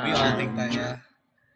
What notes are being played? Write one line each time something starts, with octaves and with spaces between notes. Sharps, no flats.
C#3
G#2 B2
A#2 C#3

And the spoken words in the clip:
We all think um, that, yeah.